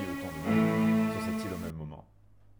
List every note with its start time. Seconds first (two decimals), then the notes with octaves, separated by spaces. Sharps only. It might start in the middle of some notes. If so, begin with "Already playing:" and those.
Already playing: C#4
0.44 A2 E3 A3